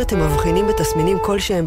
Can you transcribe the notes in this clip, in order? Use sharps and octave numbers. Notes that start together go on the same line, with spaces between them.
G3
A4